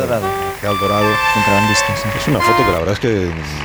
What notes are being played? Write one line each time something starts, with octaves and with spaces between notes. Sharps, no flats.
G4
D6
C5 A5
C#5
D#4 F4 C6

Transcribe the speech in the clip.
Dorado. Marcial Dorado. Contrabandista, sí. Es una foto que la verdad es que